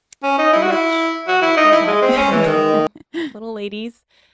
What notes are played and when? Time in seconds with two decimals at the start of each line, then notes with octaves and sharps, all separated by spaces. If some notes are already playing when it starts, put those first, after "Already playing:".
0.23 C#4
0.38 D#4
0.53 E4
0.63 F#4
0.71 E4
1.28 F#4
1.42 E4
1.57 D#4
1.72 E4
1.87 G#3
2.02 C4
2.17 C#4
2.32 E3
2.46 D#3